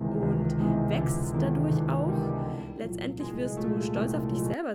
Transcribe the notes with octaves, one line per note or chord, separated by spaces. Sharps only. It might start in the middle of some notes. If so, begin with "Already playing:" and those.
Already playing: C#2 C3 D#3 E3 G#3
C#2
C3 E3 G#3
C#2 D3
C3 D#3 E3 G#3
C#2 E3
C3 E3 G3 G#3
C2
A#2 F#3
C2 G#3
A#2 F#3 A3
C2
A#2 F#3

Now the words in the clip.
und wächst dadurch auch. Letztendlich wirst du stolz auf dich selber